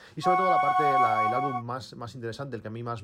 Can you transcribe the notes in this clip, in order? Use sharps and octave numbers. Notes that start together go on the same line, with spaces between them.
F#5 C#6